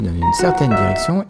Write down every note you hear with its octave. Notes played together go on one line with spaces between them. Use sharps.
A#5
F#4
E5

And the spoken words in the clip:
dans une certaine direction